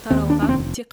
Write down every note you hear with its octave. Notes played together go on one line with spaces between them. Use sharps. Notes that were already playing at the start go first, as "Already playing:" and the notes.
D#2 C4
D4
D4
F1 C4